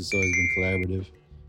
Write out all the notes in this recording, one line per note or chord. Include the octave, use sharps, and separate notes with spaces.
D7
C#7
C7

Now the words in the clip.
It's always been collaborative.